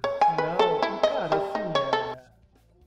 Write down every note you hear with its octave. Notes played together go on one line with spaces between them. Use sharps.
C#5
G#5
B4
A4
E4
D#5
G3
D#4
C#5
A4